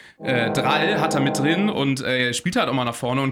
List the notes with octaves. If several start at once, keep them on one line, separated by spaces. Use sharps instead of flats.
D#3 E3 G#3 B3 C4 D#4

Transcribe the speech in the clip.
äh, Drall, hat er mit drin und äh, spielt halt auch mal nach vorne und